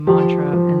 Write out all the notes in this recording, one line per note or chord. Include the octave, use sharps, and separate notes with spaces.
F3 G4
F3